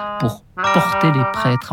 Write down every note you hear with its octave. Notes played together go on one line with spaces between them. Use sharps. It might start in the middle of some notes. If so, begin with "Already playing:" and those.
Already playing: G#3
F#3
G3 A#5 D6 F6 A#6 D7
G3
G3
A3